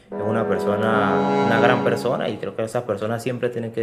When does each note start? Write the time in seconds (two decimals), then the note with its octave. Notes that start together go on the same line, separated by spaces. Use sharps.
0.09 E2 G3
0.91 C#3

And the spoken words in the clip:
es una persona, una gran persona y creo que a esas personas siempre tienen que